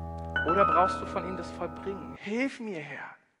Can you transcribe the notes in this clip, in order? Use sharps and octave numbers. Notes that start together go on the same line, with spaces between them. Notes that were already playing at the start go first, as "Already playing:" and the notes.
Already playing: E2
F#6
E6
D#6
E6